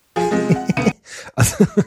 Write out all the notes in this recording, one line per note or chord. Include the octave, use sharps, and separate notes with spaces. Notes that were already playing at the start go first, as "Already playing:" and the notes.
F3 G#4
C3 F3 G#3
F#5
D2 B3 C#7 D#7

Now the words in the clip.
also,